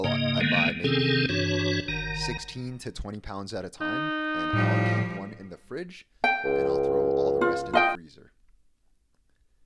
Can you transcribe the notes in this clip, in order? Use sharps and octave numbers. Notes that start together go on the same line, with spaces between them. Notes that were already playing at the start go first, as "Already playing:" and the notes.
G#2 C#3 A#3 D#5
D3 D#3 G#3 A#3 B3
C3 D#3 C4 C#4 G#4 A4
G2 E3 D4 F#4 C#5
F#1 D#3 A#5
D#4
A2 F3 G3
G5
C#2
F4
F4 D#5 G5